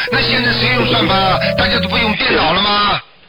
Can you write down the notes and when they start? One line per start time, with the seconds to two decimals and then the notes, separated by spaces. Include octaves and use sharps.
0.07 B4
0.12 B2 A#4
0.28 A#3
0.46 B2
0.61 B2 B4
0.75 B3 C5
0.87 B4
0.94 B2
1.10 D2 C#5
1.22 E3 D#5
1.34 E5
1.43 G3 D5
1.58 F2 C#5
1.75 F3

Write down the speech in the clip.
那现在谁用算盘啊？大家都不用电脑了吗？